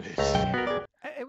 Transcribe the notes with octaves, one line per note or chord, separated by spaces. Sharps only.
C#2 A3 A#5
B1 F#2 G5
B3 F#4 A#4
G#4 D5